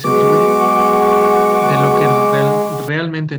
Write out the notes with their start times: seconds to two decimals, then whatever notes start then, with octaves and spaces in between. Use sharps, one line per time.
0.04 F#3 G#3 B3 G#4 F#5 C#6 D6